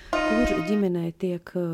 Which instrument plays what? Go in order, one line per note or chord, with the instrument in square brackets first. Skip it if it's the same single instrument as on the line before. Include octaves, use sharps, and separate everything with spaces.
[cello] D#4 [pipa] F4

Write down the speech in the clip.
kur ģimenei tiek